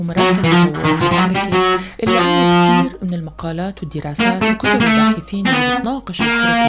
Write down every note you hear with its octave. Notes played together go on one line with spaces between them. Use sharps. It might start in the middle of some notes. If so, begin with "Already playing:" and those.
F#3
E3
F3
D#3
F3
F3
F#3
G3
F#3
F#3
F3
A#3
A3
G#3
A#3
A3
C4
B3
A#3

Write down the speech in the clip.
ومراحل تطور هي الحركة إلا أنه كتير من المقالات والدراسات وكتب الباحثين اللي بتناقش الحركة